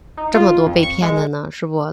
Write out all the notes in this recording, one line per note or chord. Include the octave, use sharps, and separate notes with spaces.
D#4
F4
F2
C#6
G#3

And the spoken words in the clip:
这么多被骗的呢，是不？